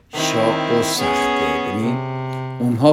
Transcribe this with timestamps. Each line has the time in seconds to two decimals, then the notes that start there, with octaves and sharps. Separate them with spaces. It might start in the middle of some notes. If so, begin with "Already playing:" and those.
0.13 D#3 C4 E4
0.98 B3 C#4 G#4
1.84 C3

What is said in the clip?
شاق و سخته. ببین اونها